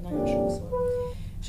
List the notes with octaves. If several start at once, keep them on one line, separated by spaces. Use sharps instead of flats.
C2 A#2 D3 C#4 D4 G4
B4